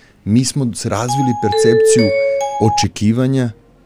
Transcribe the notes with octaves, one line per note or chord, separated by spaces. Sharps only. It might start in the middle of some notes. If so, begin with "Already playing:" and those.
G#5
A4
C#5
G#5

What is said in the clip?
mi smo razvili percepciju očekivanja